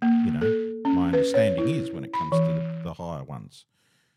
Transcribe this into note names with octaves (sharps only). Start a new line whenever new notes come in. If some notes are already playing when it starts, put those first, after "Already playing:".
A#3
A4
C#4
B4
C#5
E4
B5
E3